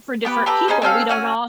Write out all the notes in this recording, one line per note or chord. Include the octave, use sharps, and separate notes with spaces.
B3 G4 B4
G4 A4 B4 A#5
C#4 D#4 G#4 C5
C4 C#4 A4 F5
C#4 F#4 G#5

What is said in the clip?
for different people. We don't all